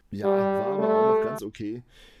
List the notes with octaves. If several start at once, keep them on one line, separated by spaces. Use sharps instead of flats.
G3
A3